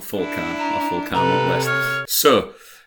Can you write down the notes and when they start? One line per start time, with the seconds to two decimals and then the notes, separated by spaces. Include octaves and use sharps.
0.16 D4 E4
0.59 A#5
1.14 C3 A4 B4 A#5
1.66 C#5 F6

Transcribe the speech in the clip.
full can. A full can went west. So,